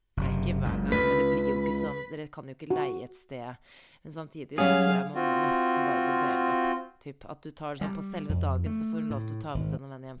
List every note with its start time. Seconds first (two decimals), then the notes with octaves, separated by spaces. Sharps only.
0.17 F#1 C3
0.64 F#1 C#2
0.92 C#2 B4
2.70 F#4
4.58 F#3 G3 C#4 G#4 F5
5.15 C4 F4 F#4
7.81 G3
8.29 F2
8.66 A3
9.10 A2
9.54 G#1